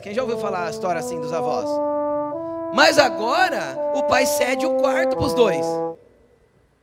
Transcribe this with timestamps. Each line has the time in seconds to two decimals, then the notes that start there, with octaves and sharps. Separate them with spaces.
0.20 A3
0.56 A3
0.91 B3
1.61 D4
2.33 E4
3.74 D4
4.44 C4
5.14 E3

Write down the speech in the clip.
Quem já ouviu falar a história assim dos avós? Mas agora o pai cede o quarto para os dois.